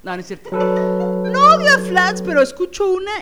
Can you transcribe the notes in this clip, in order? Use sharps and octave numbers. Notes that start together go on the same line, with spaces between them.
F#3 A4 B4